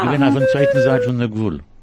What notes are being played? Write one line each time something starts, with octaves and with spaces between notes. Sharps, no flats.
C#4
C5
C#5
C5
B4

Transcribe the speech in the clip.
Sie gewinnt auf der zweiten Seite von der Gwul.